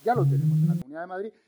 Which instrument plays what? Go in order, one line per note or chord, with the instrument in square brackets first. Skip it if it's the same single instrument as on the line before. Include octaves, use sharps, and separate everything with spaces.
[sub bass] C#3
D#3
F3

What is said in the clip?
Ya lo tenemos en la Comunidad de Madrid,